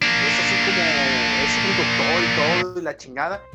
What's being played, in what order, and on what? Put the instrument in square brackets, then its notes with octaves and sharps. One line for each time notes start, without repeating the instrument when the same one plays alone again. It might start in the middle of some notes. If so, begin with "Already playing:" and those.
[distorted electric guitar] A#3 D4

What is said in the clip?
Es así como es el doctor y todo, y la chingada.